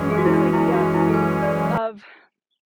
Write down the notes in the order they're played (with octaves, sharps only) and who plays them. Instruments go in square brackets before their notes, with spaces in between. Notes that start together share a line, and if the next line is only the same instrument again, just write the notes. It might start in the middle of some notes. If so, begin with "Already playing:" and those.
Already playing: [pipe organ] F#2 E3 G#3 C#4
[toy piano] G#4
F#4
E4
D4
E4
F#4
E4
A4
B4
D5